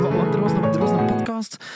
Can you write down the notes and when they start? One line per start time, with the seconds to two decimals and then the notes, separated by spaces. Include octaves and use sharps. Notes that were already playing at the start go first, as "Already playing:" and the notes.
Already playing: C#3 B4
0.10 E3 A3
0.28 C#3
0.46 E3 A3
0.63 A2 C#5
0.80 G#3 B3 G#4
0.98 A2 F#4